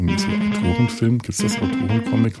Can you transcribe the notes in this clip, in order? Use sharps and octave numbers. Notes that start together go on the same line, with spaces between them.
G3
G3
G#3
G#3
G#3
A#3
G#3
A#3
C4
C4
A#3
C4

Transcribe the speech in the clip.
So Autorenfilm, gibt's das Autorencomic?